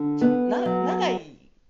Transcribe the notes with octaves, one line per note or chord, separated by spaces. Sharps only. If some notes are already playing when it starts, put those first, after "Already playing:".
Already playing: D3
B3
F#3